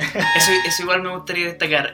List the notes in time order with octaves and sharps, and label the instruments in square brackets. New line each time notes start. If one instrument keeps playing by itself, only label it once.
[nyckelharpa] G#5 A#5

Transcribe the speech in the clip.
Eso, eso igual me gustaría destacar.